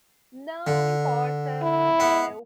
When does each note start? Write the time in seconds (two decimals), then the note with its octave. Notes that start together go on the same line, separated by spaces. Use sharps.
0.67 D3
1.63 E4
2.00 B3